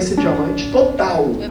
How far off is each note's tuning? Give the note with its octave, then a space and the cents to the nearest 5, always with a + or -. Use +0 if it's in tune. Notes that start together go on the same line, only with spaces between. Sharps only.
D4 -40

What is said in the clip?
ser diamante. Total. Eu